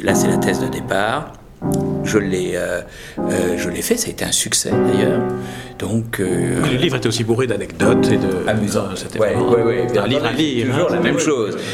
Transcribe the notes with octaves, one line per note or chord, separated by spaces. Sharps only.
C2 C3 F3 G#3
F2 D3 G3
G#2 F3 G#3 C4
B2 G3 C4 G4
C3 F3 G#3
F2 D#3 G#3 C4 G4
B2 B3 D4
F3 B3